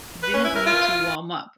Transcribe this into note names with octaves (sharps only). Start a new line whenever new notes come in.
B4
C#4
E4
A#4
F4